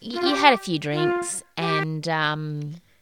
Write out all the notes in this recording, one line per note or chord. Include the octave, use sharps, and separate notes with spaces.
F4
G4
F4
G4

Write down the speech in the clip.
You had a few drinks, and um,